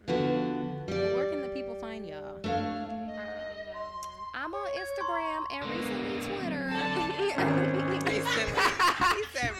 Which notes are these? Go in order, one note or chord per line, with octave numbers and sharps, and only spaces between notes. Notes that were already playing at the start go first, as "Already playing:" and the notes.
D3 F3 B3 F#4
G3 D5
A3 D4 B4 C#5 F5
D#5
C6
C#5
C#5 G#6
A#5 C6 C#6
D3 G#3 A#3 B3
F#3 C4
A4 D5 A5
G#1 C4 C#4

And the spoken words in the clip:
Mhm. Nope. Well, where can the people find y'all? Um, I'm on Instagram and recently Twitter. recently. Said